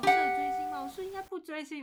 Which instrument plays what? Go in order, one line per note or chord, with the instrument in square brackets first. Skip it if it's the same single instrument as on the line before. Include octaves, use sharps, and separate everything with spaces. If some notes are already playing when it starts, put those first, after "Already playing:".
[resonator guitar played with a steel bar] G4 F#5